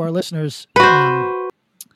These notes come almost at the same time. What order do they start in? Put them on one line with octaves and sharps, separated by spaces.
B4 F#4 C5